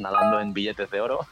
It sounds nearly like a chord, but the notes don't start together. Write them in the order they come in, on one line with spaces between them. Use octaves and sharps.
D#6 G#5 E5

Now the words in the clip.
Nadando en billetes de oro.